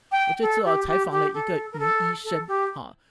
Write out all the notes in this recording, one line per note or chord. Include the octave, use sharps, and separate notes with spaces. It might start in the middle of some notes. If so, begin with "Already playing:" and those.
G5
A4
G4
G4
G4
A4
A#4
A4
A4
G4